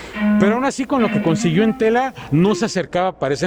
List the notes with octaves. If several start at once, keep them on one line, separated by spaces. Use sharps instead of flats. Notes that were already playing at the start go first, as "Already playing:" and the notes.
G#3
A#3
G#3
G#3
A#3
C4
F4